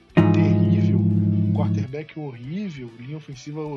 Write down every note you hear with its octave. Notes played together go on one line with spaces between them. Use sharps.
G#2 E3 F3 D#4